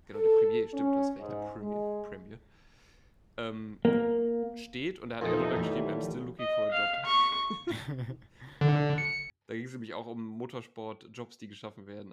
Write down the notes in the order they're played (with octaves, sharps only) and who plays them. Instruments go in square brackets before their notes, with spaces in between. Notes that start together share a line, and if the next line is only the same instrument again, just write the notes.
[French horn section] A4
C#4
G#2
G#3
[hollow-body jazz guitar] A#3
[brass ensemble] E2 [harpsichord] A#2 [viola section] F3 D#4 A4
[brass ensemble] D#3 F#3 A3 [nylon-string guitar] E3 [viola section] G3
[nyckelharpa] D#5
F5
C#6
[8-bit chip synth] D3
C#7